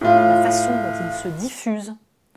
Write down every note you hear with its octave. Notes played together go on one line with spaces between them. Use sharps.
A2 F4